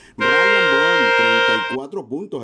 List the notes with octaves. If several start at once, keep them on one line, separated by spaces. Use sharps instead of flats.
A#4 C5